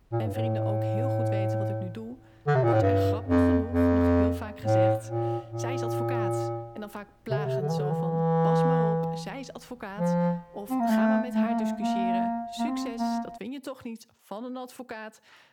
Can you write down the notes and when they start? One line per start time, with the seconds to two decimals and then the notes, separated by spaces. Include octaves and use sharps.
0.12 A#2
0.20 A2
0.26 G2
0.34 A2
2.47 D3
2.55 C3
2.63 A#2
2.73 A2
2.82 G2
3.27 F2
3.72 F2
4.62 A2
5.06 A#2
5.51 A#2
7.30 C3
7.37 D3
7.45 C3
7.60 D3
7.69 E3
7.79 D3
7.90 E3
9.99 F3
10.70 C4
10.80 A#3
10.89 A3
11.34 A3
11.47 A#3
11.59 A3
11.78 A#3
12.59 A#3
12.68 C4
12.99 A#3